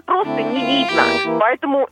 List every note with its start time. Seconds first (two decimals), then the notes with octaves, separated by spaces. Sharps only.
0.23 D3 A3 C4 D4 E4
0.56 D3 A3 C4 E4 F4
0.89 E2 E3 A#3 E4 G4
1.24 E3 A#3 E4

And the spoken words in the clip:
просто не видно. Поэтому